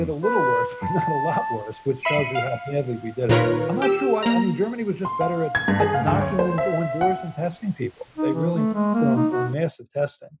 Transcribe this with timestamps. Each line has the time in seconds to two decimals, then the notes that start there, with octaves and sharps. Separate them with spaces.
0.24 B4
0.83 A5
2.03 E5 B5 C7 C#7 D#7
2.35 F5
3.29 A#2 D#3 F4 A#4 B4 C#5
3.82 G4 E6
4.23 A#3 A#5
5.05 C6
5.21 F5
5.55 G#6
5.68 G2
5.80 G#4
5.94 F5
6.07 D2
6.21 C#5
6.39 C5
6.58 E5
7.01 F#5
8.18 D#4
8.34 E3
8.54 A3
8.74 G#3
8.94 A#3
9.16 D#4
9.32 F#4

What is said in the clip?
did a little worse, but not a lot worse, which tells you how badly we did it. I'm not sure why. I mean, Germany was just better at, at mm-hmm. knocking in, on doors and testing people. They really on, on massive testing.